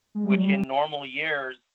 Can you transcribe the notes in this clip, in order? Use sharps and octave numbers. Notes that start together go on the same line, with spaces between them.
G#3
G3
F#3
G3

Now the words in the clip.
which in normal years,